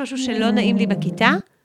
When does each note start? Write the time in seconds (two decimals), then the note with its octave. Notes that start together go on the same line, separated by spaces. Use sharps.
0.15 C4
0.27 A#3
0.38 G#3
0.61 G3
0.76 G3
0.84 F3
0.96 D#3
1.08 F3
1.20 G3